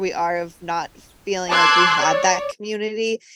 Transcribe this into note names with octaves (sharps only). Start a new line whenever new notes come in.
A5 C6 D6 E6 F#6 G#6
C#5 D5